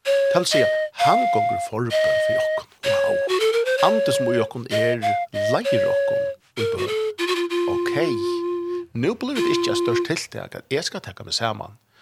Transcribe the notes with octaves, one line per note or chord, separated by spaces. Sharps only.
C#5
D#5
F5
D#5
C#5
F#4
A4
A#4
C5
C#5
D#5
F5
D#5
C#5
A#4
F#4
A4
F4
F#4
F4
F4
F4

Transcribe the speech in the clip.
Tal säga han gånger förbön för och. Wow. Antes må ju och er leir och i bøn. Ok, nå blir det ikke størst tiltak at jeg skal takke meg sammen.